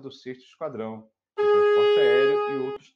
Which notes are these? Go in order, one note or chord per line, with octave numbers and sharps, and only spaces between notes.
G#4